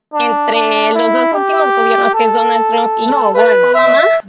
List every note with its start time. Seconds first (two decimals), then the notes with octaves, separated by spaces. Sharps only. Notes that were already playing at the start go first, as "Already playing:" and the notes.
0.14 D4
0.54 D4
0.94 E4
1.34 G4
2.14 A4
3.34 B4
3.74 E5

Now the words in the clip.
entre los dos últimos gobiernos, que es Donald Trump y No, Barack bueno, Obama,